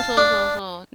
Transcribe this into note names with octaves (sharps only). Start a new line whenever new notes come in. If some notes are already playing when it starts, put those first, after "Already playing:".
Already playing: F5 A5
D4